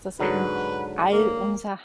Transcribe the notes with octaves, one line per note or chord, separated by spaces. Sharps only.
G#2 D3 F#3 B4
A#3